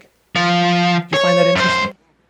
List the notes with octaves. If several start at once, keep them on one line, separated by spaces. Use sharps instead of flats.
F3
C#5
F#2 C5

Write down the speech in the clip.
Do you find that interesting?